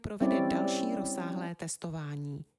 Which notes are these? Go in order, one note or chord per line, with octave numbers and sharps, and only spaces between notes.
G3 C4 C#4 E4 D5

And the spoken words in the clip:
provede další rozsáhlé testování.